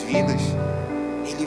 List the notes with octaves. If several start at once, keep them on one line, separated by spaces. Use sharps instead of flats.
F#2 B2 D3 D4